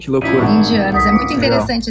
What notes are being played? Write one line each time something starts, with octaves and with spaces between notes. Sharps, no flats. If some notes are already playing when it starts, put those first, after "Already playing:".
A#1 C#4 E4 F4 B6 D#7
G#1 D4 C#5 F#5 A5 C#6
A4 F#5 D#6 B6
G1 D6 C#7
A#5 F#6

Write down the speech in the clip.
Que loucura. Indianas. É muito interessante Legal.